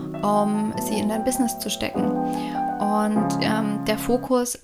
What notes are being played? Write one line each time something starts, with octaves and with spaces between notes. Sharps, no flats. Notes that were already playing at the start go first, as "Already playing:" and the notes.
Already playing: C3 D#3 F#3
E5
G5
A5
A2 F#3 B3 A5
A5
G#5
G5
G5
F3 G#3 B3 D4 F#5
G5
G#5
G5
F#5
G5
C#3 F3 G#3 G#5